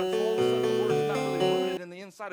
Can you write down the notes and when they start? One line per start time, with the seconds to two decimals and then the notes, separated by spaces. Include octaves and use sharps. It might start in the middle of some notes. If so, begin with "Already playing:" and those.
Already playing: F#3
0.13 A3
0.38 B2
0.64 A3
0.90 D3
1.15 C4
1.40 F#3